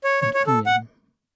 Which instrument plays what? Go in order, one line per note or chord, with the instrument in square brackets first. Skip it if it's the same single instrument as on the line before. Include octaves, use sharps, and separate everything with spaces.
[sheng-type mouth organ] C#5
C#5
C#5
A4
F#5